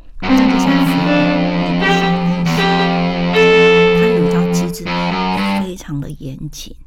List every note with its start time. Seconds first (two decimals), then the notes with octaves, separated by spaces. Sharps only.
0.23 F#2
0.28 G2 C4
0.48 F#2
0.67 F2 C#4
0.86 F2
1.05 D4
1.81 G4
2.46 E2
2.57 F2 G4
3.33 A4
4.86 F2
5.11 F#2
5.37 G2